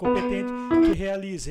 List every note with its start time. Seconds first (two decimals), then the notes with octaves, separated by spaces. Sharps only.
0.05 B3
0.71 E4